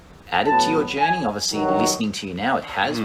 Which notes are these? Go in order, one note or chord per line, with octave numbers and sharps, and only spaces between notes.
A2 F#3 B3 A5
G#5
G2 D#3 F#3